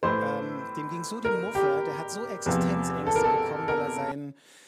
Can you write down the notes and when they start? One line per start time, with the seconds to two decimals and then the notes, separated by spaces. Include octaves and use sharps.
0.03 A2 E3 A3 C5
1.25 A#4
1.55 G4
2.46 E2 C3 F3
3.07 A4
3.15 A#4
3.24 A4
3.68 A#4